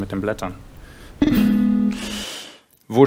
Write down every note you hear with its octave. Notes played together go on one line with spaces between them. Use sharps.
G#3 B3 C#4 D4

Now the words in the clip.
mit den Blättern. Wo